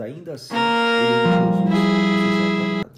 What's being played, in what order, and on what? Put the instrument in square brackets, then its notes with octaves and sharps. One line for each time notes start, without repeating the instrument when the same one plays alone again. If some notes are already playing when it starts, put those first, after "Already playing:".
[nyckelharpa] A#3 A#4 [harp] C#4
[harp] F3 G3
[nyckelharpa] E4 G#4